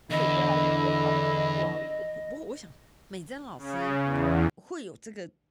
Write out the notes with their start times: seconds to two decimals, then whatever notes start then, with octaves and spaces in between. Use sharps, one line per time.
0.11 E2 D3 E4 D#5
3.58 C#3
4.04 E2